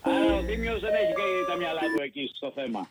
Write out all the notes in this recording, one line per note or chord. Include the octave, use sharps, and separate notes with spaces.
C#4 E4 C5
A#1
D#5
C#5 D6
E4 A6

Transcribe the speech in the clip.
Άρα ο Θήμιος δεν έχει και τα μυαλά του εκεί στο θέμα.